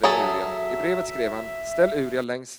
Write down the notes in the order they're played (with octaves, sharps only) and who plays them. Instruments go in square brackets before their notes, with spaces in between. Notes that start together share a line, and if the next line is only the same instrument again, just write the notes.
[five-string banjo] F#3 G#4 A4 [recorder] E5